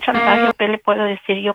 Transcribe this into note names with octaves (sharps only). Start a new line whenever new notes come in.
A#3